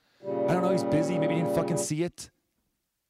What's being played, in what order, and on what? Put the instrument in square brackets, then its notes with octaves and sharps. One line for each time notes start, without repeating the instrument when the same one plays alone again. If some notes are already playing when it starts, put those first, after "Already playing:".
[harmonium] A#2 C#3 G3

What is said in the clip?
I don't know. He's busy. Maybe he didn't fucking see it.